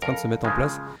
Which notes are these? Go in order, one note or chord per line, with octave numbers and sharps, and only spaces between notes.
F2 A#4
C#3 F3 G#3